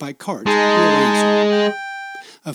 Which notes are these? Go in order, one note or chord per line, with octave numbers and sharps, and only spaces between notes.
G#3 D#4 G#4 A5
G5